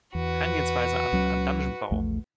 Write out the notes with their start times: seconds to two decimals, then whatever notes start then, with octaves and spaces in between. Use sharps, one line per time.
0.15 E2 F#4 B4
1.12 C#2 F#3 C#4
1.91 A#1 E2 A3